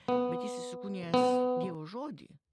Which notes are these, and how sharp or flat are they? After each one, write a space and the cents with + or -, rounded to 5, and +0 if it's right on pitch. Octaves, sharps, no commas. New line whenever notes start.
B3 +5
B3 +25